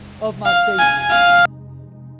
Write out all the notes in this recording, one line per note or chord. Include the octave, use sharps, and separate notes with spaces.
F5
G#5
F5